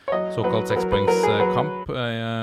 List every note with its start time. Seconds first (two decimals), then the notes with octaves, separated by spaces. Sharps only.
0.08 C#5
0.12 F#3 D#5
0.43 F#3 B4
0.70 B4
0.76 F#3 A#4
0.92 B4
1.07 F#3 A#4
1.23 G#4
1.40 F#3 B4